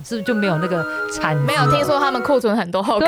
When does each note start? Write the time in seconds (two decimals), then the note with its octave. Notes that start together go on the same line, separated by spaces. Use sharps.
0.09 C#5
0.25 G#4 F#6
0.43 D#4 F6
0.60 B4 D#6
0.77 D#4 F6
0.95 G#4
1.12 D#4
1.29 B4
1.46 D#4 D6
1.55 D#6
1.64 B4 E6
1.82 F#4
1.99 F#4 F6
2.16 B4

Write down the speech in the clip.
是不是就没有那个铲子？没有听说他们库存很多后壳。